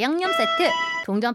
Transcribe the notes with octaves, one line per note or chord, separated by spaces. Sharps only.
E5
B5